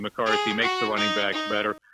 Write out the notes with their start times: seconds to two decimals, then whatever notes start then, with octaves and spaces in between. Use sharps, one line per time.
0.26 G#4
0.61 F#4
0.97 D#4
1.32 D#4